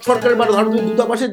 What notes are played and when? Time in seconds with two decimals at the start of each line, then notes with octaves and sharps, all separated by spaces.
0.06 B3
0.15 A3
0.21 G#3
0.29 A3
0.42 A3
0.78 G#3